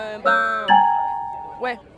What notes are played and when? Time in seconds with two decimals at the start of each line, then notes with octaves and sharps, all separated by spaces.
0.25 C#5 E6 F#6 G6
0.68 G5 G#5 A#5 G#6 A6 F#7